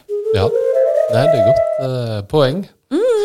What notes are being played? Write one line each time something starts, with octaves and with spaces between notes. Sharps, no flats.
G#4
A4
A#4
C5
E5
D5
D#5
D#5
E5
E5
D#5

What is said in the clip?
Ja. Nei, det er godt uh, poeng.